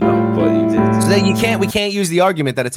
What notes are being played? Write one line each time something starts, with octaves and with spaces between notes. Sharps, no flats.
A2 G3 F4
E4
A2 G3